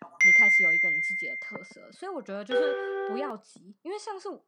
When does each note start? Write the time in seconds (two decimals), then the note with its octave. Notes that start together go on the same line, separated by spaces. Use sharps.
0.21 C7
2.51 G4 B4